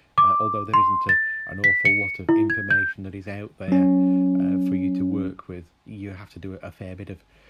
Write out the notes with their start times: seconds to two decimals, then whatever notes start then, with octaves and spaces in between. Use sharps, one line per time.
0.18 D6
0.74 C6
1.09 A6
1.64 B6
1.85 C#7
2.29 E4
2.50 G#6
2.70 G6
3.68 F#3 C#4